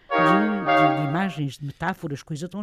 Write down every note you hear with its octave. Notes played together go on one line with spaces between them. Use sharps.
D#4 G4 A#4 C#5 F5
D#4 G4 C#5 F5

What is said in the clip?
De, de, de imagens, de metáforas, coisas tão.